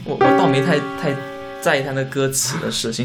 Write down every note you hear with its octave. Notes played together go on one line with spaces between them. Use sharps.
C#4 G4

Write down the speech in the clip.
我我倒没太太在意他那歌词的事情。